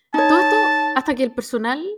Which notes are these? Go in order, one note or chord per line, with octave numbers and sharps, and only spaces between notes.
D#4 C#5 A5